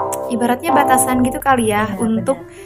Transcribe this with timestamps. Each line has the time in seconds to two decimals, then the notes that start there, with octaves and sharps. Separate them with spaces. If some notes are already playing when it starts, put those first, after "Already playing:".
Already playing: C2 C3 G3
0.68 C2 C3 G3 C4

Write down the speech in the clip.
ibaratnya batasan gitu kali ya Benar, untuk